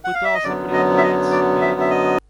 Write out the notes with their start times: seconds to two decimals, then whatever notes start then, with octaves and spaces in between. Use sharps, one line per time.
0.04 F#5
0.14 F5
0.24 E5
0.34 D#5
0.44 F#2 D3 F#3 B3 D5
0.73 D#5
0.98 E5
1.03 D#5
1.31 D5
1.61 E5
1.80 E5
1.90 D#5